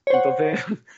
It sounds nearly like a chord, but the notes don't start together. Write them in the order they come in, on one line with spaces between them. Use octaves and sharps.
C#5 C5 F#5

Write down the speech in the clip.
Entonces,